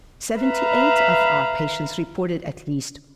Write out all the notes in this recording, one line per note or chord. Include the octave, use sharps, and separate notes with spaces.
B4 E5 F5 A#5 B5